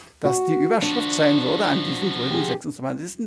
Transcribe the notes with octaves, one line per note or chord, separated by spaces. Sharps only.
F#4
F3 D4 F#4
G4 G#4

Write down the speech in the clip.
dass die Überschrift sein würde an diesem berühmten 26.